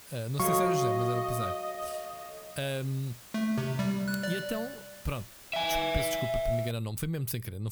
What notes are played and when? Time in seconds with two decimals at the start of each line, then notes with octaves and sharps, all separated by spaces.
0.40 F#3 A4 C#5 D#5 F5 C#6
3.34 A3
3.58 C3
3.79 G3
4.08 F#6
4.23 D5
5.53 E5 G#5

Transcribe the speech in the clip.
Uh, não sei se era o José, mas era o Pizarra. Um, e então, pronto, desculpa, peço desculpa para me enganar, não foi mesmo sem querer, não